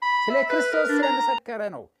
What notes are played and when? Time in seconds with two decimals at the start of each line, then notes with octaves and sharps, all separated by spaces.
0.02 B5
0.30 E5
0.49 B4
0.72 A#4
0.89 D4
1.03 A#5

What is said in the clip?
ስለ ክርስቶስ ስለመሰከረ ነው